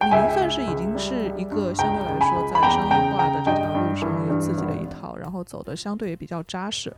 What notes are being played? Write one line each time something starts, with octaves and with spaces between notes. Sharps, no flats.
G5
C#2 E5 G#5
C#2
C#2
G3
G3
G2
C#2 G5 A#5
C#3
G#5 B5
C#2
B5
E2 G5 A#5
C#3 G5 A#5
C#3 G5 A#5
G2 D#5 G5
G2
E3
G2
G#1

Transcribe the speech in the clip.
李宁算是已经是一个相对来说在商业化的这条路上有自己的一套，然后走的相对也比较扎实。